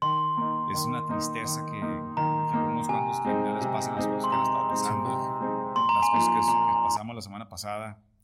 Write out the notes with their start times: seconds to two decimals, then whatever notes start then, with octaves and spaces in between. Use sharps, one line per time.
0.02 D#3 C6
0.37 A#3 D#4
0.74 D#3
1.09 A#3 D#4
1.45 D#3
1.82 A#3 D#4
2.17 D#3 A#5
2.53 A#3 D#4
2.89 C3 G#5
3.25 G#3 C4 D#4
3.61 C3
3.97 G#3 C4 D#4
4.24 C6
4.32 C3 A#5
4.69 G#3 C4 D#4
5.05 C3
5.40 G#3 C4 D#4
5.76 A#2 C6
5.89 A#5
6.03 G#5
6.12 F3 A#3 D#4 A#5
6.48 A#2 A#5